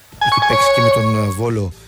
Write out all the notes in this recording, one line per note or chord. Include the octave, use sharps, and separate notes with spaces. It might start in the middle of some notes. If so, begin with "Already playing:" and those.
G#5
C#6
G#5
C#5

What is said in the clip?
έχει παίξει και με τον ε, Βόλο